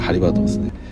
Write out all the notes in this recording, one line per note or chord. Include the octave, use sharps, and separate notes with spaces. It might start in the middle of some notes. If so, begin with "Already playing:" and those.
Already playing: A#2 F3 C4
G#3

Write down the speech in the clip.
ハリバートンですね。